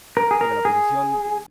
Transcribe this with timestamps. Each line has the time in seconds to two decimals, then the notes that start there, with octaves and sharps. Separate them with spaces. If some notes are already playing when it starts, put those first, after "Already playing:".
0.17 A#4
0.31 G#4
0.41 A#4
0.65 G#4